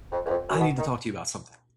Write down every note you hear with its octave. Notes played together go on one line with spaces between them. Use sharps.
F2
E2
F2
F#2
B2
D#3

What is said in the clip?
I need to talk to you about something.